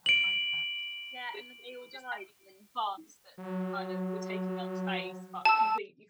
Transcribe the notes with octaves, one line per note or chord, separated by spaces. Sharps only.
D7 F#7
F#3
A5 E6